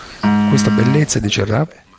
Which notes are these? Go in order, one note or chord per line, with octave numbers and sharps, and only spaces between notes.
G#2